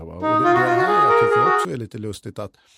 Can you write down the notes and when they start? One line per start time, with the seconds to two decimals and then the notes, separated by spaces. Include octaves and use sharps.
0.22 D#4
0.44 F4
0.55 F#4
0.65 F4
0.77 F#4
0.87 G#4
1.09 A#4
1.30 G#4
1.44 F#4